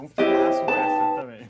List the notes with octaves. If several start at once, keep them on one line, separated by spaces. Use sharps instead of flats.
E4 G4 C5 C#5 D#5 G5
D#4 B4 G5 A5